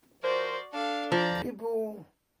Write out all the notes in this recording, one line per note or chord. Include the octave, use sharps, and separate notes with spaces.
F3 F#4 A#4 C5 D5
D4 A4 F5
F3 D5 A#5